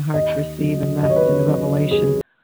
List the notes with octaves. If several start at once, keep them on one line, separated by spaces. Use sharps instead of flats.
D#2 D#5
C#3 F#3
D#2 D#5
C#5
B4
C#5
C#3 F#3
D#2 G#4